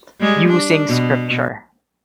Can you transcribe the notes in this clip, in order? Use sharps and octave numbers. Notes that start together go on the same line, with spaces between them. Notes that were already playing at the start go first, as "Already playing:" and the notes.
G3 G#3
D4
B2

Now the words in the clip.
using scripture.